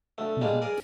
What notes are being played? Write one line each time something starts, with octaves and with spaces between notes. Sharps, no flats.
D2 A3
G3 G#3 A#3 D4
G#4 A#4 D5